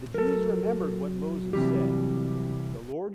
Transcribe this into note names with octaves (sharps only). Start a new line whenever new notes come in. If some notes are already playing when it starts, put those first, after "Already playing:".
F#3 A4 A#4
C3 E3 G3 G4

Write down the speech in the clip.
the Jews remembered what Moses said The Lord